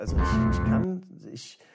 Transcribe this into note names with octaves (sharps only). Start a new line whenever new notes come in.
E2
C2 F2
B2 A3
C2
B2 A3